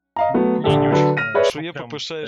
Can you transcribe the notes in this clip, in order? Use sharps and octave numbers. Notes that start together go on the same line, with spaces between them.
D#5 F5 A#5
F#3 A3 B3
A#1 D3 G4 A4
D3 F#3 A4 B4
F6 A#6 D#7
G#4 B4 C#5 D5 E5